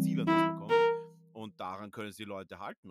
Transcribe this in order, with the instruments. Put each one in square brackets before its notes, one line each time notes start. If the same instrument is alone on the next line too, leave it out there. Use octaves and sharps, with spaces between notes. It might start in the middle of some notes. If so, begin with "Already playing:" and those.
Already playing: [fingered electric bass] E3 G3 C4
[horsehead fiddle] E4
A#4